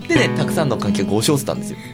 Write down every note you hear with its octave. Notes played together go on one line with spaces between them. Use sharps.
B2 G#3